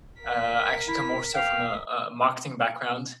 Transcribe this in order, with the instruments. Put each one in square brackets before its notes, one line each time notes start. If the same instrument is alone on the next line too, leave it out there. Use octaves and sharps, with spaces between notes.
[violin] A#4 B6
[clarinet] E4
[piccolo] F5 [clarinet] G5